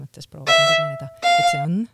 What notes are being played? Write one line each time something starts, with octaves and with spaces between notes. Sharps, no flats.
E5
F5